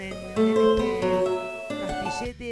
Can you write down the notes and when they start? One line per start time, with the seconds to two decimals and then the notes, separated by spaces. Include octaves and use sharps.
0.11 D#5
0.36 A3
0.56 C5
0.79 B3
1.02 F#3
1.26 E5
1.70 D4
1.89 F#5
2.05 A5